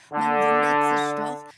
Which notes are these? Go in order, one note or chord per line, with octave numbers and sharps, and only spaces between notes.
D3